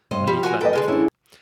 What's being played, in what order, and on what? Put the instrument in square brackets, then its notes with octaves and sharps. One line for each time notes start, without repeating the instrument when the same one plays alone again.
[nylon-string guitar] G2 C5 D#5
[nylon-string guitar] F3 [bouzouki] G3
[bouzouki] F#4 A#4 G#5
[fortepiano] A4 B4 D#5 [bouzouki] G5 [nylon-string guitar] A5
[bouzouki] D3 G#3 A#3
[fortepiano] C#4 [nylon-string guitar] D4 E4